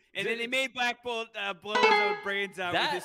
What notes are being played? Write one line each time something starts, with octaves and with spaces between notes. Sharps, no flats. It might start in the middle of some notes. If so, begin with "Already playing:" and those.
B4
A4
G#4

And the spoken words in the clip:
And Did- then they made Black Bolt uh, blow his own brains out That- with